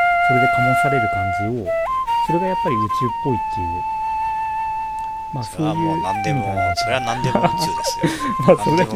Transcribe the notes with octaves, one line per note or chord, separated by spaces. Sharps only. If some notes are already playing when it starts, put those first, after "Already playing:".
Already playing: F5
E5
C6
A#5
A5
A#5
C6
C6
A#5
A5
A#5
A5
G5
F5
F5
G5
A#5
C6
A#5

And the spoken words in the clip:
それで醸される感じをそれがやっぱり宇宙っぽいっていう。まあそれはもう何でもそれは何でも宇宙ですよ。まあそれだけ何で。